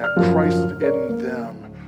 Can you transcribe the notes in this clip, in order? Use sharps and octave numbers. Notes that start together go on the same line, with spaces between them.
D5 F6
F#2 F3
A#4 C#5 D5
A#3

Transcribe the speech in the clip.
that Christ in them